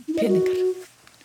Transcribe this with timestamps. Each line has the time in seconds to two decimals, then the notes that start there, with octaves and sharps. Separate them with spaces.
0.08 D#4
0.13 E4
0.18 D#5
0.23 A#4
0.28 F#4